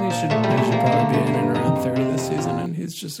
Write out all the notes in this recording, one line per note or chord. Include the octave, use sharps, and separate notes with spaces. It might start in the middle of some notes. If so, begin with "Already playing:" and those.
Already playing: A#2 A#3
F3
A#2 A3
G3
A#2
A3
F3 A#3
A#3
D3
A3
G2 A3
A#3
G2
F2 D#4
F2
C3
F2
A#2 F4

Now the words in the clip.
He should he should probably be in and around 30 this season, and he's just